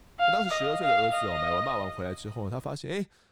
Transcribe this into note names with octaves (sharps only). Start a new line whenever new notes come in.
F5
D#5
F5
D#5